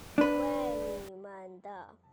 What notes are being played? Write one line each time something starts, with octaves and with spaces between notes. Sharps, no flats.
D4 B4